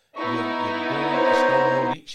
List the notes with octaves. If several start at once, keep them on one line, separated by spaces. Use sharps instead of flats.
B3 D#4 E4 C#6
C5 C#5 A#5